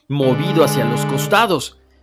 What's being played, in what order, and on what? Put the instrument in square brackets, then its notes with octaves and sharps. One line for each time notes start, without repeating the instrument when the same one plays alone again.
[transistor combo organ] D3 [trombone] G#3